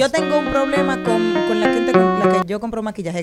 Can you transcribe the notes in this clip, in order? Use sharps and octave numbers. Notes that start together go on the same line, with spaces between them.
F#3 D#4
C4
F#3
F3 F4
D#4
C4
F#3 F#4
F#3